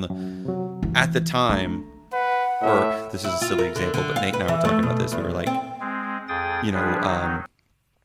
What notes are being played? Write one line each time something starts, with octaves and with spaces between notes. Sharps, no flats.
F#2
C3 F#3
E3
A3 D4 A#5
B4 F#5
A2 E5
E4
F4
A#4
D3
D3
F5
B4
E3
A3
B2
E2
C4
G#3 C4
F2 G#4 G5 D#6 A6
F3 G3 D4 G#4 B4
D#3 F#3 D#4